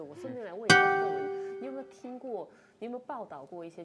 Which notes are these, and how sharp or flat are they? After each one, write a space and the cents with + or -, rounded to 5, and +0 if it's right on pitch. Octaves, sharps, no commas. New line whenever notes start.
G4 -5 F#5 +0